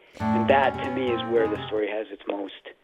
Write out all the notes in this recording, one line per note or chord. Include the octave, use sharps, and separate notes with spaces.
A2 D4
A#2 C#4
B2
C3 C#4
B2
A#2 C4
C#3 G#3
B2
C3